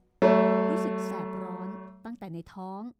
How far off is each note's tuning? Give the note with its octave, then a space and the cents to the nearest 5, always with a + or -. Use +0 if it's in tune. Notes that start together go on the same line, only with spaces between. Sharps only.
F#3 +45 A3 +5 C#5 +0